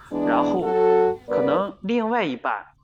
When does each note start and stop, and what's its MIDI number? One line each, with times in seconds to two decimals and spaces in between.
0.12 0.55 52
0.12 0.55 56
0.12 0.55 59
0.12 0.55 62
0.62 1.10 54
0.62 1.10 66
0.62 1.10 69
1.29 1.57 43
1.29 1.57 59
1.29 1.57 70
1.29 1.57 71
1.29 1.57 74